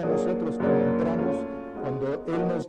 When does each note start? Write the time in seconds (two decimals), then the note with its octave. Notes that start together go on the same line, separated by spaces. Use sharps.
0.03 F#3 A#3 D4 F4 G#4
0.60 F#2 C#3 F#3 A#3 D4
1.18 A3 C#4 F4
1.75 G#3 B3 D#4 F#4
2.32 F#3 A#3 D#4 F#4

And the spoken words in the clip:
a nosotros cuando entramos, cuando Él nos